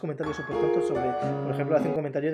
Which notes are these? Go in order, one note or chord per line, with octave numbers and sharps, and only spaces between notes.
C#6 G#6
F4 G#4 A#4
D5 F#5
C#3
B3 C#4 G#4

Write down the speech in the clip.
comentarios súper tontos sobre, por ejemplo, hace un comentario